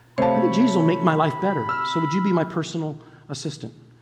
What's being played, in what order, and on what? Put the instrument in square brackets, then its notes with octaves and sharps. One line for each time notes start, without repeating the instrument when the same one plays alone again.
[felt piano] C3 A5 [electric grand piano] A3 C#5 [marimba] C5 F5 [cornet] B5
[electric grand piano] E6 F6